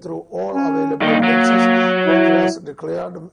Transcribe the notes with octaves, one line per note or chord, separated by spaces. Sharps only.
C#4
G2 D#3 A#3 D#4
F#3
E4